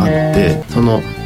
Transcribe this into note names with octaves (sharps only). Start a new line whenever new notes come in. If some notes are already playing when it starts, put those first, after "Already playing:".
D#3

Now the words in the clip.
あって、その